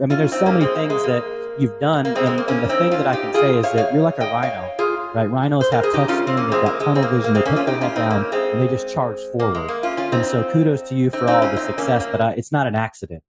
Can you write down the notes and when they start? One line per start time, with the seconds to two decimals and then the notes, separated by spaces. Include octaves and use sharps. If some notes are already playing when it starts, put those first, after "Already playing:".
0.10 C#4 F4
0.32 C4 D#4
0.46 A#3 C#4
0.61 G#3 C4
0.75 A#3
0.90 G#3
1.04 A#3
2.05 A#3
2.15 G#3 C4
2.26 G#3 C4
2.38 A#3
2.48 A#3 C#4
2.69 C4 D#4
2.91 C#4 F4
3.13 D#4 G4
3.34 F4 G#4
3.63 C#5 F5
3.78 C#5 F5
4.20 D#5 G5
4.43 C#5 F5
4.79 F4 G#4
5.61 C5
5.72 A#4
5.83 G#4
5.94 D#4 G4
6.08 C#4 F4
6.27 C4
6.37 A#3 C#4
6.52 G#3 C4
6.66 A#3
6.80 G#3
6.95 C4
7.02 A#3
7.24 A#3
7.35 G#3 C4
7.45 A#3 C#4
7.56 C#4 F4
7.67 D#4 G4
7.81 C#4 F4
7.96 C4 D#4
8.10 A#3 C#4
8.32 G#3 C4
9.40 A#3
9.55 G#3
9.68 A#3
9.83 C#4 F4
9.97 C#4 F4
10.12 C4 D#4
11.13 C4 D#4
11.27 C4 D#4
11.42 C#4 F4
11.56 C4 D#4
11.78 A#3 C#4
12.00 A#3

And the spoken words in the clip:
I mean, there's so many things that you've done, and and the thing that I can say is that you're like a rhino, right? Rhinos have tough skin, they've got tunnel vision, they put their head down, and they just charge forward. And so kudos to you for all the success, but uh, it's not an accident,